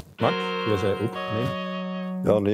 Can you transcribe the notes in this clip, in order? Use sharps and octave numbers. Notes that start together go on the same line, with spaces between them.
F#3 A#4 C5
C#5 D#5